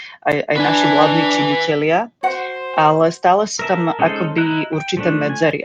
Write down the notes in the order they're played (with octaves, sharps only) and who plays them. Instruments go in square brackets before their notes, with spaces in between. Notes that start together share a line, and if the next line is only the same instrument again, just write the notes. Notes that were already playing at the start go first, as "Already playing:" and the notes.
[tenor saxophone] D4 [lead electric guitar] B4 G#5
[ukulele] F#4 F#5 [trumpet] C5
[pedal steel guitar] A#4 E5 A5
G#3 C#4 D#4 A4 C5
E4 D#5 A#5 F#6
G5
F3 A3 D4
G#5